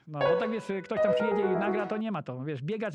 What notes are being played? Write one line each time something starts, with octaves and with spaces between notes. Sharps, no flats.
C#5
B4
D#5
B4
A#4
G#4
F#4
E4
F#4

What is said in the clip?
No, bo tak, wiesz, ktoś tam przyjedzie i nagra, to nie ma to, wiesz, biegacz